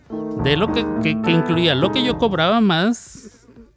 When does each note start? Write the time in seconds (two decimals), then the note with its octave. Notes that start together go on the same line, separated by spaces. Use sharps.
0.10 D#3 A3
0.39 E1
0.68 D#2 D#3 G#3 D#4
0.96 A2
1.24 E3 B3 E4 A4
1.53 F#2
1.81 C#3 G#3 D#4 A4
2.09 E1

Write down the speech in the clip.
de lo que, incluía lo que yo cobraba más